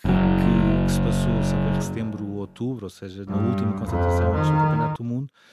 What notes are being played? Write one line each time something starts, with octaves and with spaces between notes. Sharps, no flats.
F#1 F#3
G2
F2
D#3